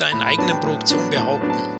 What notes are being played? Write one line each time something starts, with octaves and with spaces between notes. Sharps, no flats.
A2 B5
B5
F#3 B3 D4 A5
G5
A2
F#3 B3 D4
A2 A5
A5
F#3 B3 D4
A5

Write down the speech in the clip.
deinen eigenen Produktionen behaupten.